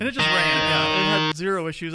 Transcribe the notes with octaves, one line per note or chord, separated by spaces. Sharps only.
D#3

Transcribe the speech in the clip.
And it just ran, Yeah. yeah. It had zero issues.